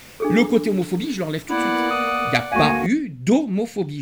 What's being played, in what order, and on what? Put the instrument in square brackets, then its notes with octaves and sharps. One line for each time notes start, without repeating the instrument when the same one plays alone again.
[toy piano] D4 G#4 A4
[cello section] A#3 B3 [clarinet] E4 [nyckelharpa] D5 F#5
[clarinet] D#6
[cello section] D2 A#3 F#4 [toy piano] F5 C#6 [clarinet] G#5